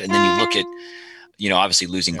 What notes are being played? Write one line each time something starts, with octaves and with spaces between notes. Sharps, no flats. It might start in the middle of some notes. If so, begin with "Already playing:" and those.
F4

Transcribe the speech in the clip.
And then you look at, you know, obviously losing yeah.